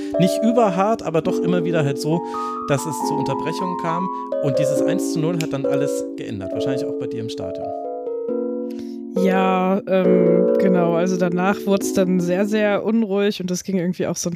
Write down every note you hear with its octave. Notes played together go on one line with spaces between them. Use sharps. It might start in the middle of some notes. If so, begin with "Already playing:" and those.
Already playing: D4 G4
D5 E5
B3 D4 F4 A4
G#5 A#5
C#6 D#6
D6 E6
A5 B5
A5
A3 C4 F4 G#4 G#5 A#5
A5 B5
A#5 C6
B5 C#6
C#5 D#5
C5 D5
C#4 E4 G4
B4 C#5
E5
C#4 E4 A4 C#5 D#5
D5 E5
D#5 F5
B4
A#4
A#3 C#4 F4 B4
A#4 C5
A#3 D#4 F#4 A4 B4 C#5
B4 C#5
B4 C#5
C4 D#4 F#4